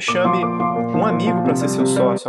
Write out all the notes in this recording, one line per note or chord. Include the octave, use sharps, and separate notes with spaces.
A#2 D6
F3 C6
A#2 D6
F3 C6
A#2
F3
A#2
F3
C3
G3
C3
G3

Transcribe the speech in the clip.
chame um amigo para ser seu sócio,